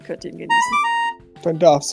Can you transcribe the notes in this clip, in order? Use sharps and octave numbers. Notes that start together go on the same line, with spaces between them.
A#5
B5
D6
A#5